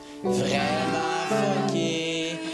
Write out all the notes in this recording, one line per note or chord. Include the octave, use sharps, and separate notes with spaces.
B1 G2 G3 F#4 B4
C#3 G3 G#3 A4 E5